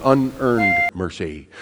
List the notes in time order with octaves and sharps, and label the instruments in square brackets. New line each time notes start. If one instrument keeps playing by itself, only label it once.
[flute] F5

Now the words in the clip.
unearned mercy.